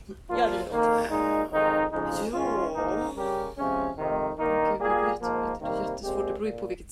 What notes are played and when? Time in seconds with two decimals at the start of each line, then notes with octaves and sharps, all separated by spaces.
0.29 A#2 F3 A#3 F4
0.70 F2 D#3 A#3
1.11 A#2 G#3 D#4
1.52 F2 D#3 G#3 D#4
1.92 F2 C#3 F3 G#3 D#4
2.34 D#3 G#3 C#4 F4
2.74 G#2 D#3 A#3 D#4
3.16 C#3 G3 C#4 G4 A#4
3.57 C3 F3 G#3 C#4
3.98 F2 C3 D#3
4.38 G2 D#3 A#3 D#4 A#4
4.80 G3 A#3 F4 G#4
5.21 G#2 F3 A#3
5.62 C3 D#3 G3 A#3
6.03 A#2 G#3 C4 G4
6.43 A#2